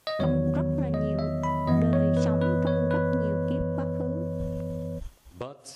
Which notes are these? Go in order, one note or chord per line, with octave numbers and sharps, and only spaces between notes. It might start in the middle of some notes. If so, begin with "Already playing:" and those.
D#5
E2 D#3 F#3 B3 C#5
D#5
E5
B5
F#2 E3 B3 D#5
C#5
B4
B4
C#5
B4